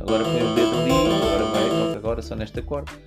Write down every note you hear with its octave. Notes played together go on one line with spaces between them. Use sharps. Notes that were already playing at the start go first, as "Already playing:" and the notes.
A2
E3
A2
A2 E4
E3
E3 C4
A2
G3
A2 A3
A2
A2 G3
E3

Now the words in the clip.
Agora põe os dedos ali, agora vai, toca agora só nesta corda.